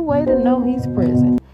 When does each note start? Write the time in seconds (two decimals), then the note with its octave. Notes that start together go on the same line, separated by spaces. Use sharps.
0.09 B2
0.26 B3 C5
0.44 B3
0.62 B3
0.79 B2
0.97 B2
1.14 B2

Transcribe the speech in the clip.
way to know he's present.